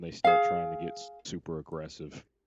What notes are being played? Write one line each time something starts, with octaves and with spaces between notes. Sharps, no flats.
G#4 F5